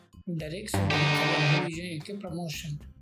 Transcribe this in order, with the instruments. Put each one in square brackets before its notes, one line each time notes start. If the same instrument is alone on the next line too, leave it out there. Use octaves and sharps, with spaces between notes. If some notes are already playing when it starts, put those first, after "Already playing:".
[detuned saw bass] G2
[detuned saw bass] D3 [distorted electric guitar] D#4 G4